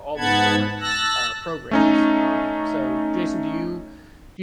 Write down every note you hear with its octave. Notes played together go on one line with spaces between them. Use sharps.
G#2 B3 F#5 A5 B5 G#6
A5 E6 F#6 A#6
A3 C#4 D#4